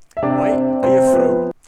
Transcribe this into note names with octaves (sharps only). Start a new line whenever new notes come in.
E5
C3 D4 D5
C4
C3 C4 C5
C5
F3 B3 B4